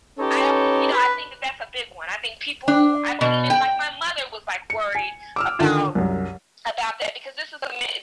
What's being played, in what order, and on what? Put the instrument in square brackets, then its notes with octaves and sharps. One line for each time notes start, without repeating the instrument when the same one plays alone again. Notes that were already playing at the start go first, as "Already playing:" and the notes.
[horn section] C#4 D#4 G4 A4 B4 C#5
B4 B5
[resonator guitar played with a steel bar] D4
B2
G5
[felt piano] C#7
G#5
D6 E6 F6
D3 D#3 F4
C2 F#2